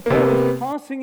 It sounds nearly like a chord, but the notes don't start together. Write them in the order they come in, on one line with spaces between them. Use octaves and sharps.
A#3 C3 B3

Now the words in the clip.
Paul is passing